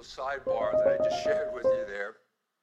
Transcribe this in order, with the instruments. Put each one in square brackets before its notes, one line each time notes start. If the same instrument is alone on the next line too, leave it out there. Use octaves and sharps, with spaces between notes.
[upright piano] C5
D#5
D#5
C#5
D#5
F5
D#5
C5